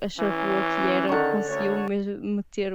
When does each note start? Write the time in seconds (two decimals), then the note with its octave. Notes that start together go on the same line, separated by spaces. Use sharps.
0.19 E3 C#4
1.09 D3 D#3 C#6
1.47 D2 C#5